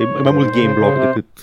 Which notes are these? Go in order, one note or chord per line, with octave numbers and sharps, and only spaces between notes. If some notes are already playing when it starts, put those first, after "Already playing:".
Already playing: C#5
G#2
G#2
G2 C5
G#2
A#2
C#3
C#3
C3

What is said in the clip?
E mai mult game blog decât,